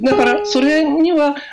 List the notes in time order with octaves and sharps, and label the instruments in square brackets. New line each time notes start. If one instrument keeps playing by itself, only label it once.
[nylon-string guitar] G#4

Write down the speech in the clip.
だから、それには、